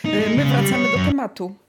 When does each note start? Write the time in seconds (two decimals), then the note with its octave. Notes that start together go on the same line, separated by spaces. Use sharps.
0.05 D#4
0.20 G#3
0.37 C#3
0.57 G3
0.73 C#5
0.96 F#2